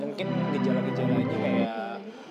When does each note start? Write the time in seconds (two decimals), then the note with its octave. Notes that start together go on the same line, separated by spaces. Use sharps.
0.17 C3 E3 G3 B3 B5
1.03 A2 G3 C4 C6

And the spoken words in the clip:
mungkin gejala-gejalanya kayak